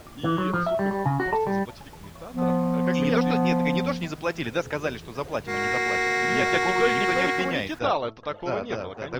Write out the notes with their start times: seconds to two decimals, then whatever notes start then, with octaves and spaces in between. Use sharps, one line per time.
0.24 E3
0.38 F#3
0.54 F3
0.66 E5
0.79 G3
0.91 G3
1.06 C#3
1.20 F#4
1.33 A4
1.47 G3
2.33 F3 B3
5.48 A#3 F#4